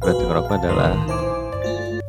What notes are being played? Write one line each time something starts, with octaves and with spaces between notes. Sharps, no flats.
F#4 G#4 B4 F5
F5 A5
A2 D3 D#3 A#4 B4 C6
E4 C5 G#5 D6
A3 F4 A6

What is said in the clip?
berhenti ngerokok adalah